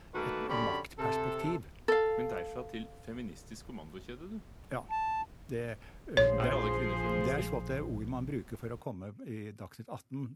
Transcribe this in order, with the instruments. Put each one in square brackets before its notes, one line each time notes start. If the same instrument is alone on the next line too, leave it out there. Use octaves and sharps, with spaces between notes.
[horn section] D#3 A3 A#3 F#4 A4 B4
F#2 D3 C#4 G4 D5 B5
C3 A4
[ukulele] A4 F5
[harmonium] A5
[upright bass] A#1 [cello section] F3 G#4 C5 [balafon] C#5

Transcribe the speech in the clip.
et, et maktperspektiv. Men derfra til feministisk kommandokjede, du? Ja. Det, uh, det, er alle kvinner feminister? Det er så det ord man bruker for å komme i Dagsnytt 18.